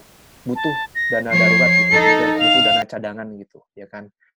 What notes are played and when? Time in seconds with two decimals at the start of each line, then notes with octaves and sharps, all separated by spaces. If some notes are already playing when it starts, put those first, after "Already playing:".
0.55 A5
0.95 A#6
1.30 F3 C#5 C7
1.91 D#4 A4
2.41 F5 F7